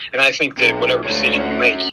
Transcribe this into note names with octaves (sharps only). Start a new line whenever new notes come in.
B1 C3
D2 G#3 C#5
C#4 F#4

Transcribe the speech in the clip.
and I think that whatever decision you make,